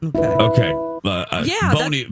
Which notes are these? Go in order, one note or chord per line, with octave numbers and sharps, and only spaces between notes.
E4 B4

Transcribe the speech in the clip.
Okay. Okay. Uh, uh, Yeah, Bon,